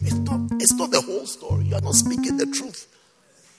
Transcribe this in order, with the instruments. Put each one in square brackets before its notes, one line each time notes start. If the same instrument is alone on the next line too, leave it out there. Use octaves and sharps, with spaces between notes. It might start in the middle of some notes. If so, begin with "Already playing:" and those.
Already playing: [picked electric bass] G2 D3
A#3
A#3
A#3
B3
G2 D3
A#3
B3
C4
C#4